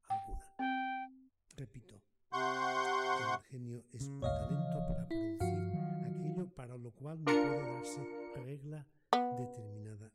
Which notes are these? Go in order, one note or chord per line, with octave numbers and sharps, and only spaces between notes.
G5
C4 G5
C3 F#5 C6 C#6 G6
C#3
G1 C#2 C#5 D#5 F5
C#3 E3 F3
E4
G2 F3 F4 F#4 F5
D#3 F3 F#3
D4 F4 A#4 C#7
B3